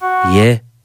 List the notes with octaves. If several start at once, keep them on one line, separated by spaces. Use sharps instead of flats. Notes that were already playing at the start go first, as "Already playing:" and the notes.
Already playing: F#4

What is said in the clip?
je